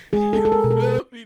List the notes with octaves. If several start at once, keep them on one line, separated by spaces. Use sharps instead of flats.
G#3 G#4
A4
G#3
A4
A#4
B2
A#4